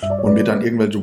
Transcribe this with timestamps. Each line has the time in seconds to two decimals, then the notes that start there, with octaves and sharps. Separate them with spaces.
0.02 G2 E5
0.10 D5
0.18 C#5
0.26 F#3 C#4 B4 D5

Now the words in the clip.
und mir dann irgendwelche